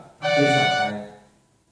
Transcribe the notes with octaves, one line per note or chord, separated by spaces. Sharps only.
D5 F#5